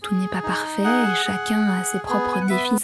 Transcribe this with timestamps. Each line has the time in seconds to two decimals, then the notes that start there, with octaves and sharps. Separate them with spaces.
0.02 G#4
0.43 D#4
0.84 G#4 F#5
1.26 G#4
1.67 G#4
2.09 B3
2.33 G#5
2.41 F#5
2.49 B3 E5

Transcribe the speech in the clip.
tout n'est pas parfait, et chacun a ses propres défis